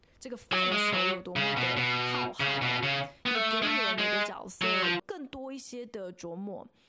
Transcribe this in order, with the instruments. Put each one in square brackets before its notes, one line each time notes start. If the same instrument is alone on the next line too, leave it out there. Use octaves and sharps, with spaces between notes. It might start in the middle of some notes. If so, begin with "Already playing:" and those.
[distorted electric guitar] F#3
G#3
F#3
C#3
B2
B2
C#3
B2
C#3
B3
A3
G#3
A3
G#3
F#3
F3